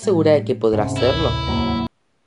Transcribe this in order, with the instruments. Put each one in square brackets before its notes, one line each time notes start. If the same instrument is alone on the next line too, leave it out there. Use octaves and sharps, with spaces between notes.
[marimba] A2 G3 A3
[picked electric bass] G#2 C3 [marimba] C#4
[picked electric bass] A1 [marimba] D2 C3 A#4 [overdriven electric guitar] E4
[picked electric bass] E2 G#2 F#3 [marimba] A#3